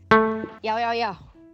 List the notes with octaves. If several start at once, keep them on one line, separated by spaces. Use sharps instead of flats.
A3